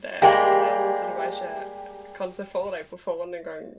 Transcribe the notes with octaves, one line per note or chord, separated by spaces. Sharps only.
G3 G#3 A#3 G4 G5